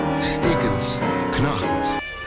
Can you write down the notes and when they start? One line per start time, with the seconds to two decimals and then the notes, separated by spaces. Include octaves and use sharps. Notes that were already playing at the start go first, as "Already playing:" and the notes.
Already playing: D#2 D3 G3 A#3 C#4 F4
0.42 C#2 B2 G3 B3
1.01 F2 D3 F#3 A#3
1.62 G#2 E3 G#3 C#4 G#4